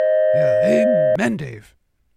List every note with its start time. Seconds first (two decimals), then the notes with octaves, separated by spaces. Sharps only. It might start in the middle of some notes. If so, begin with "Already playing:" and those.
Already playing: C5 D#5